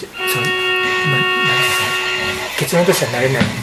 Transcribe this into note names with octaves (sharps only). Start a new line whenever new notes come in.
F#4 F6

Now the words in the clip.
その、まあ、なんですか結論としてはなれない